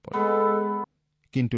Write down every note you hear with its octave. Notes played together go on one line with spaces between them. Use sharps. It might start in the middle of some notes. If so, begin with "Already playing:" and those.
G#3 B3 A4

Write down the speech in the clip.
পদ। কিন্তু